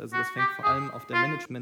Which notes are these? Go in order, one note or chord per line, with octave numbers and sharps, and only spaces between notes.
F#4
G4
G#4
F4